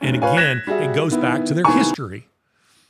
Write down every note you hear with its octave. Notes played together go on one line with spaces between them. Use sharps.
F1 D#3 C#4
F4 B4 C#5 F5 G#5
F#6 G#6 A#6 B6 E7
G3 F#4 G#4 E5
D#3 B3 E4
C2 D#3 B3 G#5 C#6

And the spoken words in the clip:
And again, it goes back to their history.